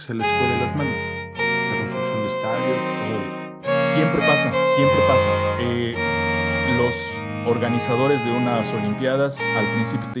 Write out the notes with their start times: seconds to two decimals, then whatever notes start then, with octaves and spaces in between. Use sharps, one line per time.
0.20 F#2 C#3 F3 G#3 G#4
0.77 A#4
1.34 C3 F#3 A#3 A#4
1.91 C5
2.50 D#3 F#3 C4 D#4
3.64 C#3 F3 A#3 C#4 C#5
4.20 D#5
4.50 C5
4.79 F#2 D#3 G#3
5.92 F2 D#3 A#3 C#4 A#4
7.07 G#2 D#3 A#3 D#4
7.64 G#4
8.22 C3 F3 G#3 D#4
9.36 A#2 G#3 C#4 A#4